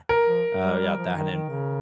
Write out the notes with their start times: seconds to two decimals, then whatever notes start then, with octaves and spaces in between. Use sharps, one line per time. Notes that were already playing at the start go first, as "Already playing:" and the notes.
0.09 A#4
0.27 F3
0.62 G3
0.79 G3
0.97 F3
1.14 D#3
1.32 D#3
1.49 C#3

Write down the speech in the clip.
Äh, ja tämä hänen